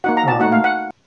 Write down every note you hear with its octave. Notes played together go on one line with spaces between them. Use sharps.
A#3 D#4 F#4 F#5
A#5
A5
A3 D#4 F#4 F#5
F5
F#5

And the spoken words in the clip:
Um,